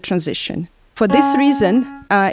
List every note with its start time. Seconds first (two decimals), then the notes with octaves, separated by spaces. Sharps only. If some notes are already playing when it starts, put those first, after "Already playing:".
1.10 C#4